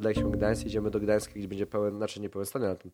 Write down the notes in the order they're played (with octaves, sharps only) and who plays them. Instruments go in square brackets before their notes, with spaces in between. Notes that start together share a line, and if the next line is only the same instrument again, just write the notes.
[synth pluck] G1 D2 A#2 A#3 D4 C5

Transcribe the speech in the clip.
Lechią Gdańsk, jedziemy do Gdańska, gdzie będzie pełen, znaczy nie pełen stadion,